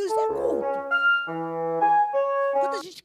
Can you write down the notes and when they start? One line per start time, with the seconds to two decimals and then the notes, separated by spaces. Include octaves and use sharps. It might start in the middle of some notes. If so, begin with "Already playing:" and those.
0.08 A4
0.29 C#2
0.61 C#4
0.92 F6
1.28 E3
1.81 G#5
2.14 C#5
2.53 C#4